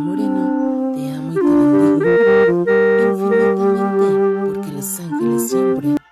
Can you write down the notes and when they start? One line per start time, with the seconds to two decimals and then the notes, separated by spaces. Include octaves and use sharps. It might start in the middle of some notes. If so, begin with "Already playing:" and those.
Already playing: D4
0.14 C4
1.36 G4
1.41 D4 F4
1.72 G4
2.00 G4
2.04 F3 A#4
2.18 A#3
2.25 G3
2.46 F3
2.67 G3 A#4
3.30 A#4
3.62 G4
5.11 D4
5.20 A#3 F4
5.50 C4 G4
5.82 D4